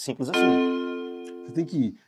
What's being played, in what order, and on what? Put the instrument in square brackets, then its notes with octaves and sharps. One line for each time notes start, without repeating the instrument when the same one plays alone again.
[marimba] C4 F4 A4 D#5 F#5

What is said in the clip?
Simples assim. Você tem que ir.